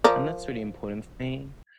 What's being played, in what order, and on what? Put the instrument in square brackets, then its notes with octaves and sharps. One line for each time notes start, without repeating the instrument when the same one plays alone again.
[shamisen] F3 A#4 D5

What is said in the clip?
And that's really important for me.